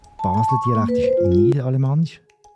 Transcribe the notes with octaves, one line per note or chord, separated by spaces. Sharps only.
A5
A5
C#6
C#6
A#3
B4
C5
F4
F4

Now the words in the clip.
Basler Dialekt ist niederalemannisch.